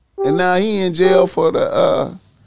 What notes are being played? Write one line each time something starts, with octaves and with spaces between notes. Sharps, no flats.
G4
G4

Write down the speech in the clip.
and now he in jail for the uh